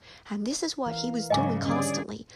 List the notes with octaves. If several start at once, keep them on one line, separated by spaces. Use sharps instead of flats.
E3 A#4 F5
G#2 C#3 F#3 D#5 G#5 D6
D3 G3 C#4 G#4 D5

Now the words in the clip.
And this is what he was doing constantly.